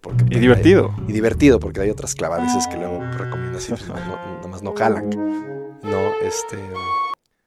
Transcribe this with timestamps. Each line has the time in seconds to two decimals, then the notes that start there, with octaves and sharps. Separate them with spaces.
0.09 B1 A#2
0.47 G#2 D#4
0.98 F#2
1.33 D#2
1.78 C#3
2.37 B3
2.62 F2
2.98 B2
3.95 F3
4.61 G#3
4.88 G#2
5.15 D#4
5.41 C#3
5.84 A4
6.29 A#4
6.75 C#6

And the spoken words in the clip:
Porque, y divertido. y divertido, porque hay otras clavadeces que luego recomiendo así, pues no, nada más no jalan. No, este...